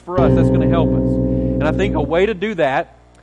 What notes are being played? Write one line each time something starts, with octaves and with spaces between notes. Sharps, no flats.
B1 C3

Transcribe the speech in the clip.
for us. That's going to help us. And I think a way to do that